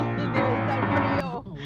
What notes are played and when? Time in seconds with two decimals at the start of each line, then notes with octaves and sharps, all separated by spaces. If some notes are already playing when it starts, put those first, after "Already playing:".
Already playing: A#1 A#2
0.36 A1 A2
0.82 G2
0.91 F#2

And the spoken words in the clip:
debe estar frío.